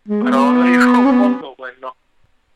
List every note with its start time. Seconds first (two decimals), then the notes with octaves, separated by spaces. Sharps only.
0.08 G#3
0.23 B3
1.05 C#4
1.11 B3